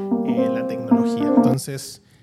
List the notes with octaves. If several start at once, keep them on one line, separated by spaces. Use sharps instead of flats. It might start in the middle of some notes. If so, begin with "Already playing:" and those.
Already playing: G3
A#3
A#3
C4
A#3
D4
C4
A#3